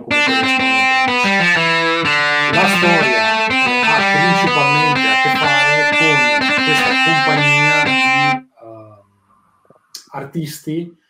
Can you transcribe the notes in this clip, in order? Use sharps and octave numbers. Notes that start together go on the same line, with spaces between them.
D4
C4
C4
C4
B3
G3
F3
E3
D3
A3
G3
F3
G3
A3
C4
B3
A3
G3
B3
C4
C4
D4
D4
C4
D4
C4
B3
C4
D4
C4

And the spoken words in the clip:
comunque riescono a non prenderselo. La storia eh, ha principalmente a che fare con questa compagnia di uh, artisti